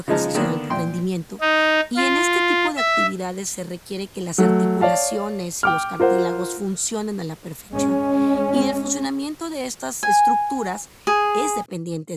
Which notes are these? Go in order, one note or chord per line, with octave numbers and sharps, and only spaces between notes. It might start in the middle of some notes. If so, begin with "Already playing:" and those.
C#3 F3 G#3 D#4 A5
D3 D#3 A#3 B3 D4
A#2 G5 C6
D#4
F4
E5
F#3 A3
C#5 D5 F5 A5
G5 D6 F6
F4 A#4 C5 F#5
G#3 C#4
G#5
G#4